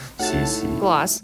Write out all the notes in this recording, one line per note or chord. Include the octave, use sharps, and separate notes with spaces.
A2 D#4 F#4 G4 E5 F#5 A5